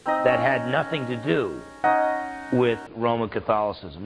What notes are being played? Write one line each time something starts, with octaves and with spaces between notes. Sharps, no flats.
C4 D#4 D#5
C#4
C#4 D#4 D#5 F#5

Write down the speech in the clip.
that had nothing to do with Roman Catholicism.